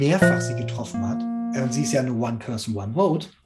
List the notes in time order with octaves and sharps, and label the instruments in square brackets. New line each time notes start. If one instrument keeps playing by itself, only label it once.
[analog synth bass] A#2 [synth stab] F3 [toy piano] C5 E5
[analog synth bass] A#3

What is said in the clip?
mehrfach sie getroffen hat. Und ähm, sie ist ja nur One Person, One Vote.